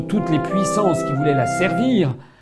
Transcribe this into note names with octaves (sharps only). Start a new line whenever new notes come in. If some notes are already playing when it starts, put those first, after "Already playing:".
Already playing: C2 C3 E3
F4
D5
E5
C2 C3 E3 F5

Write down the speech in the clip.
toutes les puissances qui voulaient la servir,